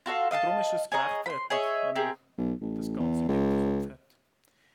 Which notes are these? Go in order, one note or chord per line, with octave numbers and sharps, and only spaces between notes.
F4 F#4 A4 F5
D#5 F5 F#5 A5
G#4 C#5 D#5 A#5
B5 C6
G#4 C#5 D#5 E5
C4 G4 G#4 A#4
B1
A1
E2
C#2